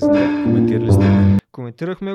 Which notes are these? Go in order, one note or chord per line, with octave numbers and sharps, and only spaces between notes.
D4
A#2
G2